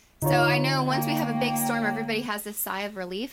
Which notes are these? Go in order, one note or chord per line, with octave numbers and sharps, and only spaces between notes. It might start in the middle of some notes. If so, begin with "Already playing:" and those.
D3 D#4 F4 C#5
A#3 G5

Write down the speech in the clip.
So I know once we have a big storm, everybody has this sigh of relief.